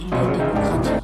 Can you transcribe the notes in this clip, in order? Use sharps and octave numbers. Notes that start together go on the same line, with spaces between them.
C2 B2 F#3 C#4 F4 D#5
C#3 F#3
C#3 D#4 E5 G5 G#5
C#2 G#2 D4 G4
E2 B2
A3 C4 D4 D#4